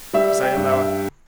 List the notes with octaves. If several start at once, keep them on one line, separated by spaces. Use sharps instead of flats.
G3 E5
G5
G2
E5